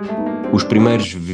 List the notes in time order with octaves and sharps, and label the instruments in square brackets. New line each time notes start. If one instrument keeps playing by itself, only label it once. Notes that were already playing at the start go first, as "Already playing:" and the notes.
Already playing: [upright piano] G3 [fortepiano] G#3
[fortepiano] A3
[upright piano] B3 D#4
[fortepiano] A#3
[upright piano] G3 [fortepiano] C4
[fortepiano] D4
[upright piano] B3 D#4
[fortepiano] C#4